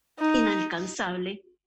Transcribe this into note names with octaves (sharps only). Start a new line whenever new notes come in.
D#4